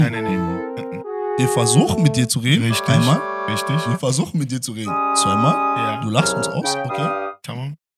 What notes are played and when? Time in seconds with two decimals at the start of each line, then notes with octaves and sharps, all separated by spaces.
0.10 E4 A4
0.46 C4 A#4
1.05 F#4 G#4
1.84 A3
2.70 G3 A3 C#5 D6
4.86 G3 G#3 C#4 D#6
6.18 C2 C#3 F#3 F6
6.64 C#3 G5
6.90 G2 G3 G4 F5 D#6